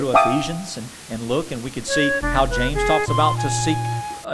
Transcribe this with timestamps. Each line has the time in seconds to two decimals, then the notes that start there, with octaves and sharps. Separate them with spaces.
0.14 E5 F5 G5 A5 D6 D#6
1.88 C#5
2.22 E1 D4
2.50 B4
2.74 G#4
3.08 A#2 C6
3.37 G#5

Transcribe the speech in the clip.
to Ephesians and, and look, and we could see how James talks about to seek uh,